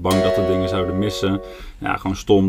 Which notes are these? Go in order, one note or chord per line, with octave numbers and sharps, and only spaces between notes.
F#4 A#4 C#5 E5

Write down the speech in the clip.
Bang dat we dingen zouden missen. Ja, gewoon stom.